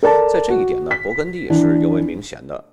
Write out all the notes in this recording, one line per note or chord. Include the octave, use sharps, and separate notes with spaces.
A4 A#4 D5 A5
F#4
B6
E3 D4